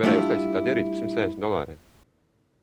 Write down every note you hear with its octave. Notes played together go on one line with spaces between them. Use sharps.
G3 A3 D4 E4 F4 G4